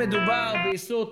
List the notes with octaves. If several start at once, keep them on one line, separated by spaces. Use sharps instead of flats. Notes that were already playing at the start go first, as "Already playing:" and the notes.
Already playing: B2 G3 A#3
E4
F4